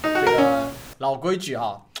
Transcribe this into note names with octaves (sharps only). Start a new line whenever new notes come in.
D#4
F#4
A#4
C#4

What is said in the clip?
这个老规矩哈，